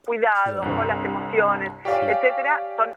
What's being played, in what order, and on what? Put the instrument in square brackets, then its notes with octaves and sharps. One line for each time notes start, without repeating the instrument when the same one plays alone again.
[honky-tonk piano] G1 C2
G4 C#5 D5 F5 G5 G#5